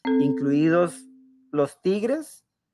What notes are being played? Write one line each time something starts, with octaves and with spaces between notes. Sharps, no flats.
C4 A4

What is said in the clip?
incluidos los Tigres